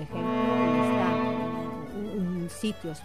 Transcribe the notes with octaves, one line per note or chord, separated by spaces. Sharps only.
B2 A3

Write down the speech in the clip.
ejemplo, y están sitios